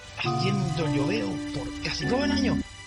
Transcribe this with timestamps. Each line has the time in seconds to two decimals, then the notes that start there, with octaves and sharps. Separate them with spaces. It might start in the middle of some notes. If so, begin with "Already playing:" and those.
0.24 A#2 C#3 F4 F#5 D#6
0.83 D4
2.01 E2 G#3 B3 C#4 F#4 A6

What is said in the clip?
haciendo lloveo por casi todo el año